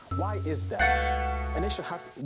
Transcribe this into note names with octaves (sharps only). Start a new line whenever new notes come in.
F#2 E6
C#2 B2 A3 F5 F#5 G6 A6 C#7